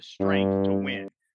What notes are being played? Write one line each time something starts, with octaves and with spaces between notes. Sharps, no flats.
G2